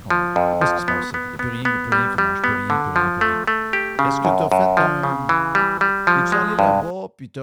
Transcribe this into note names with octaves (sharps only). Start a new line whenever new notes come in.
F3
F2
F3
B3
B3
B3
B3
G3
G3
B3
D3
F3
A3
A3
G4
C#3
F#2
F#2
F3
C#3
E3
G3
G3
F3
G#3
G2